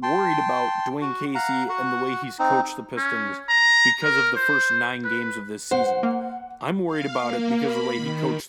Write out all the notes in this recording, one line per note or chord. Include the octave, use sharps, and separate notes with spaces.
G5 A5 C6
F#4
F5 F#5 A#5
F#4 F#5
C4 D#4
C#4
A#5
A#4
C5
B4
C5 F#5
A#3
F5
A#3
B5
D#3